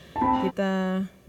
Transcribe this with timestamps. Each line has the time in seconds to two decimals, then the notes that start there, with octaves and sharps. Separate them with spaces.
0.16 A5
0.21 C4 B5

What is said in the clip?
Kita